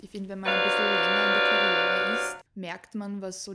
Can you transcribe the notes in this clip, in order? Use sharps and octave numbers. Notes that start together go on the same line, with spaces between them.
C3 F#3 D4 B4 D5 F5